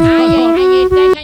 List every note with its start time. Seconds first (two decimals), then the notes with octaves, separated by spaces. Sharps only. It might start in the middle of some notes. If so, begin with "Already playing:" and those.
Already playing: E4
0.57 F#4
0.90 F#4